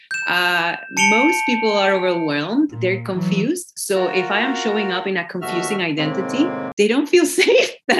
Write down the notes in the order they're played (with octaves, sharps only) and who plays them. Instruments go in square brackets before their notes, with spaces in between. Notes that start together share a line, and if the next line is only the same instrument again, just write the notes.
[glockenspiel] G6 E7
A5 C#7 D7 F7 G7
[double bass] A#2
E3 F#3
[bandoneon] F4 F#4 A#4
D#2 B2 A3 F#4 E5 F6
A2 C3 D#3 G#3 A#3 C4